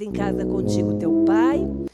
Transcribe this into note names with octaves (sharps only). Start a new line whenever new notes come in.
B1
G#2
E4
C#2